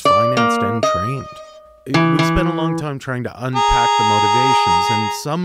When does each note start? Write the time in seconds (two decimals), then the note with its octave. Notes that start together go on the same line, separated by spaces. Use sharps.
0.05 D5
0.37 A#3
0.83 D#5
1.94 E3
2.19 E3
3.56 G#4 A#5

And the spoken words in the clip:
financed and trained we spent a long time trying to unpack the motivations, and some